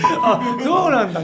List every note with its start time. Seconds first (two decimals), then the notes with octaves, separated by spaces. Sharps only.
0.04 B5